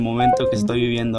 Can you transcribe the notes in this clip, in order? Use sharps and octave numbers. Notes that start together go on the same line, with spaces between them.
F#5
C5
G#3
F4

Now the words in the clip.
momento que estoy viviendo